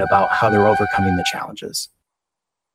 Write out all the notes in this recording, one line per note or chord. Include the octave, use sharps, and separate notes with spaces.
F#5 G5 F#6 G6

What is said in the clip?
about how they're overcoming the challenges.